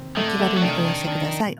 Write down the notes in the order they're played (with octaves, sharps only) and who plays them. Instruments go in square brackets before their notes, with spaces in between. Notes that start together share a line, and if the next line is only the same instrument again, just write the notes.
[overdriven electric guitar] D#3 [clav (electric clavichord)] A3
[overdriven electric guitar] D3
[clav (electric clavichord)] A3
[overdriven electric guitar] F#3
[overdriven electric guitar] D#3 [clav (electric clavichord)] D4
[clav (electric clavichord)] D4
D4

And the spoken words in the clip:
お気軽にお寄せください。